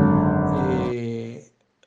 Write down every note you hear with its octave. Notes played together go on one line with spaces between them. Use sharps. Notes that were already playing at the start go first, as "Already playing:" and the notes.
Already playing: G#1 F#2 D3 F#3 A4 C#5